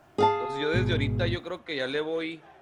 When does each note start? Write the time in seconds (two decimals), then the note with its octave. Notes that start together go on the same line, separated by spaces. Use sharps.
0.18 G#4 F5 A5
0.74 G#1 G#2 B2